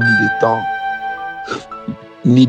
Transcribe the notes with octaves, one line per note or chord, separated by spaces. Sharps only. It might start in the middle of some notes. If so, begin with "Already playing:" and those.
G5 G6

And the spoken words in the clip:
ni des temps, ni